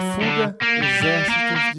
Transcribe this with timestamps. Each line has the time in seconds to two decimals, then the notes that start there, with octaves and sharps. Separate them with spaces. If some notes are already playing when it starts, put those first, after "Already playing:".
Already playing: F#3
0.22 D3
0.63 A#3
0.83 G3
1.02 G3
1.30 A#3
1.56 A#3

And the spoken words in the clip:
fuga exércitos de